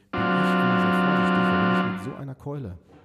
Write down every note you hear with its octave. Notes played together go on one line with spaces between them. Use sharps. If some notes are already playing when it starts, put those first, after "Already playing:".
F#3 C4 D4 F4